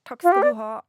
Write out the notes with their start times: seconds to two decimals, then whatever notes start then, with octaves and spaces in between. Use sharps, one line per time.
0.23 F4
0.32 G4
0.42 D5